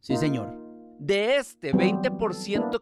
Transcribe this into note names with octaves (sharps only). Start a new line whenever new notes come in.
A#3 D#4 F4
E3 F#3 G3 B3 C4
A4
A#3 B3 D4 E4